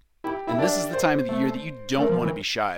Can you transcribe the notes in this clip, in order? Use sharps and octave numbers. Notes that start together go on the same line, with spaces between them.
E4 G4
E4 E5
D4 D5
C5
A3
A3 A#4
F3
E3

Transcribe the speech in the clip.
And this is the time of the year that you don't want to be shy